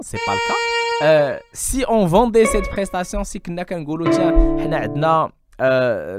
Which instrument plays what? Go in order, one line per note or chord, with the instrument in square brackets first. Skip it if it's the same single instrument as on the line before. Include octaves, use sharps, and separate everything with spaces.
[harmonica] A#4
[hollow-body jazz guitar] C#5
D3 E4